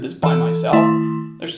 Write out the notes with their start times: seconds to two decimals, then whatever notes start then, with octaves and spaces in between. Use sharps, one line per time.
0.23 E3 A4
0.72 D#3 A3 E4 C6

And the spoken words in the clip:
this by myself. There's